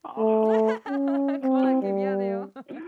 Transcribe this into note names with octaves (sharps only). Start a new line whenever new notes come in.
A3
C#4
C4
G3